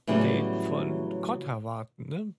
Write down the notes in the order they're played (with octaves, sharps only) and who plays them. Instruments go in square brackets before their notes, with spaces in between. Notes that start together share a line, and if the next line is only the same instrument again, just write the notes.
[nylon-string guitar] A2 C#3 E3 F#3 G3 B3